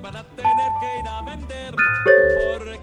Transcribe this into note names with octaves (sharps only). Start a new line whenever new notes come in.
A5
D#6 F6 F#6 A6 D#7
G4 A4 C5 C#5 A6